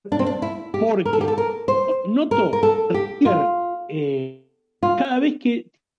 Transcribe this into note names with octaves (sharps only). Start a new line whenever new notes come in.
D4
C4
D4
E4
G4
A#4
A4
G4
A4
A#4
C5
A#4
A#4
A4
G4
F4
F4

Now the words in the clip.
qué? Porque noto eh, cada vez que